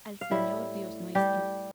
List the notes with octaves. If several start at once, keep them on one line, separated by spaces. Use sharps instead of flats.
F5
A2 G3 E4 E5
G3 G4